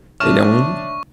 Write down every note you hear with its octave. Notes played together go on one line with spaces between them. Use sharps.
D4 C#5 E5 A5 C#6 F6 E7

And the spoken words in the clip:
Ele é um